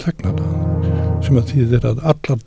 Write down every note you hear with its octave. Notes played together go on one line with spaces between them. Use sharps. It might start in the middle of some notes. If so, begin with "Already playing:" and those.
F2 A#2 D#3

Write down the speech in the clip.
þegnana sem að þýðir að allar